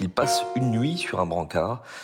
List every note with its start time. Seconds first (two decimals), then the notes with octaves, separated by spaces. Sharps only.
0.21 F4 F#4 A#4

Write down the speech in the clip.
il passe une nuit sur un brancard,